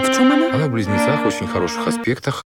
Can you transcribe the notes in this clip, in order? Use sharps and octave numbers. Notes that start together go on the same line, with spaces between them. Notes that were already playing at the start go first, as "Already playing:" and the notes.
Already playing: C4
A#3 D4
A#3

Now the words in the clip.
В чем она? Она в близнецах, очень хороших аспектах.